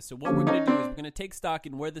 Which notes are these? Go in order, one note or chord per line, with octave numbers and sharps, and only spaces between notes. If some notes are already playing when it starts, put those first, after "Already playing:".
D3 F3 A#3 C#4 D4 G4
C#4 D#4
C4 D4